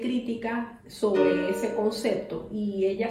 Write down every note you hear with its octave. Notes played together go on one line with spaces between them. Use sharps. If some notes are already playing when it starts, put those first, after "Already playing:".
D4 A#4 D#5